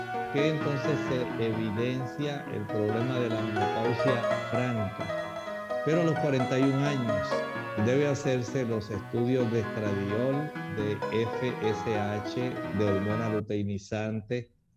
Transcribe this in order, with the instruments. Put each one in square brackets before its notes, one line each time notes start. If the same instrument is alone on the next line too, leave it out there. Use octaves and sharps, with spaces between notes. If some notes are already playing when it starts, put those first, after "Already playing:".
Already playing: [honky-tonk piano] A#2 F#4
A#3
A#3 D#4
A#2
G#3 E4
E2
B2
E2
G#3
B3
E3
C#3
B3 D#4
A#2 F#4
E4
G#3
E4
A#2
F#4
B3 G#4
A#2 A#4
D#5
G#3 C#5
D#5
A#2 E5
B3 E5
G#2
E3 E5
D#5
E5
G#2
E5
G#3 D#5
B3 D#5
C#3 D#5
E2 F#5
B3 E5
C#3 E5
G#3 E5
C#3 D#5
A#3 C#5
A#2
F#3
A#2
B3
B2
G#3
B2
B3
B2
G#3
B2
G#3
B3
E3
C#3
G#3 B4
B3
A#4
E3
G#4
F#2
G#3 F#4
B3
E4
B2
D#4
E2
A#3 D#4
E2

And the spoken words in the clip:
que entonces se evidencia el problema de la menopausia franca. Pero a los 41 años debe hacerse los estudios de estradiol, de FSH, de hormona luteinizante,